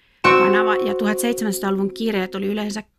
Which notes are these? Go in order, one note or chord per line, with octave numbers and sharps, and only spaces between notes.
C4 F#4 C#6 E7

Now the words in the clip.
kanava. Ja 1700-luvun kirjat oli yleensä